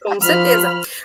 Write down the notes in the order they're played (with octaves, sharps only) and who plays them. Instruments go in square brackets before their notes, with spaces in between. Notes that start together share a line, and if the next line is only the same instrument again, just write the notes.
[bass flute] F3 [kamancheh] B5 F6